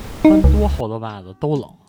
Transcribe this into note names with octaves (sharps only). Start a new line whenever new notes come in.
D#4
C#2